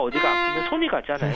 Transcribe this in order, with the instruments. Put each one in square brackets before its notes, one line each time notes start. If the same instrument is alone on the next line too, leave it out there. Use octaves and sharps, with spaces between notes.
[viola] F4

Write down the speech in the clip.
어디가 아프면 손이 가잖아요.